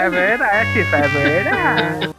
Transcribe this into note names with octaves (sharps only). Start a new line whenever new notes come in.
G#4
G2 C#5
C3 G4
D#3 B4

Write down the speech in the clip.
É verdade, Tifa, é verdade.